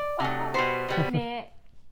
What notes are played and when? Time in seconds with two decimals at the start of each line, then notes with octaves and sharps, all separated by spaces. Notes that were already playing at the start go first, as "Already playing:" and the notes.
Already playing: D5
0.20 C3 F#3 A3
0.54 B2 G3 B3 C5
0.88 B2 G3 B3